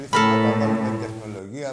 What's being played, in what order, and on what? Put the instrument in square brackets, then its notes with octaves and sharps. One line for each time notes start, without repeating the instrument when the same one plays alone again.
[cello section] A2 [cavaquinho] A4 A#4 B5